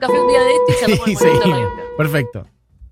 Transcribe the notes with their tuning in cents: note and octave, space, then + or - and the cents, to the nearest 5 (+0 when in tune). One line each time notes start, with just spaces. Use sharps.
B4 +0
B4 -35